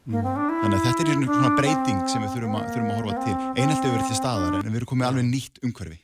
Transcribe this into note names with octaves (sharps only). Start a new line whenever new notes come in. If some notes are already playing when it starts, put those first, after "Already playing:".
A#3
C4
D4
E4
D4
C4
A#3
C4
A#3
A#3
C4
C4
D4